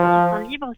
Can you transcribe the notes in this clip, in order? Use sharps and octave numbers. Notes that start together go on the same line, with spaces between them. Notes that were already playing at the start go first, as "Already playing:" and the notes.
Already playing: F3